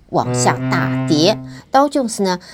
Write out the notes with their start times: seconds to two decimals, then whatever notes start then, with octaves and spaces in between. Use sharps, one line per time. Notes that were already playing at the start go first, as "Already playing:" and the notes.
0.24 B2
0.60 C3